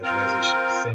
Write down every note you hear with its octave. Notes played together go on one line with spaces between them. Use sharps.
C4 F4 A#4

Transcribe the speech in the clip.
às vezes sem